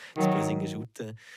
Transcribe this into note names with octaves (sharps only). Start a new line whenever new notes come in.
D#3 F#3